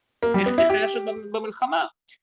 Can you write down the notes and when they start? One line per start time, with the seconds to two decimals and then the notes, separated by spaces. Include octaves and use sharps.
0.23 A#3
0.34 G3
0.46 B3
0.58 E4
0.70 G4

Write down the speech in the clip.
איך, איך היה שם במלחמה?